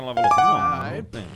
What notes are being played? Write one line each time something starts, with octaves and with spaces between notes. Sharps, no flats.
F5
G#5
D6
F#5